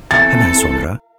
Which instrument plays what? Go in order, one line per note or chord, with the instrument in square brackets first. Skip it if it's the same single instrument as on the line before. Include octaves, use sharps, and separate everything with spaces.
[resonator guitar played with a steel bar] E2 [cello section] C4 A4 [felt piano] A6